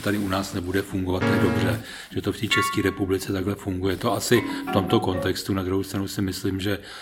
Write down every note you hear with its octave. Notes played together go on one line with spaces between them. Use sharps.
A2 C#3 A#3 C#4
C#6 F6 A6 B6
C#4 D#4 C6
C#4
F#3 A3 C#4 F4 G4 F#5
G3 F#5
D3 G#3 C5 C#5